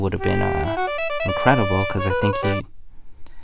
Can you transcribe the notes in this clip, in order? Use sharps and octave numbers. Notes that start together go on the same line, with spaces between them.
G4
E4
F#4
D5
E5
D5
E5
D5
C#5
B4
B4
C#5
G4 B4 D5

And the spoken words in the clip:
would have been uh, incredible because I think you.